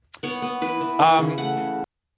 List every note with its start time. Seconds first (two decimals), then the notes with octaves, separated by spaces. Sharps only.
0.23 B3 C#5
0.42 B3
0.61 E3 B4
0.81 E3
1.00 E3
1.18 C#3
1.38 A3 F#5
1.57 C#3